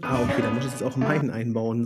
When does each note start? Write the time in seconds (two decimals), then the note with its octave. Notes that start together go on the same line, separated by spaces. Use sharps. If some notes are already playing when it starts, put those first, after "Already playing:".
0.03 B3
0.15 D4
0.29 C#4
0.42 B3
1.01 A3
1.06 G3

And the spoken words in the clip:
Ah, okay, ja. da muss ich jetzt auch meinen einbauen.